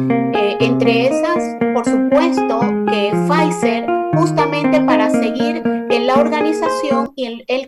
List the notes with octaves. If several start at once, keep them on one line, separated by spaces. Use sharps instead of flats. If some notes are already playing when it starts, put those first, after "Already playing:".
Already playing: C3
A#3
G#4
C3
A#3
D#4
A#3
A#3
C4
C4
G#4
G#3
G#4
F3
G#4
A#3
F4
D#3
A#4
C4
D#4
A#3
A#3
A#3
G#4
A#3
G#4
C5
A#3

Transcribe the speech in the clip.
Eh, entre esas, por supuesto, que Pfizer justamente para seguir en la organización y el,